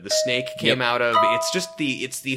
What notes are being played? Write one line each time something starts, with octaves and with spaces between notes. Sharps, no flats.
D#5
E5 B5 D#6 E6